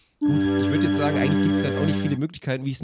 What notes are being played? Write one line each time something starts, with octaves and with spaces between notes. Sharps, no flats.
G2 G3 D4 G#6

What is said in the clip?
Gut, ich würde jetzt sagen, eigentlich gibt's halt auch nicht viele Möglichkeiten, wie ich es